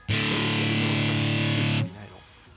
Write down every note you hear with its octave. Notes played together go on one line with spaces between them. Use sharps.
A2 D3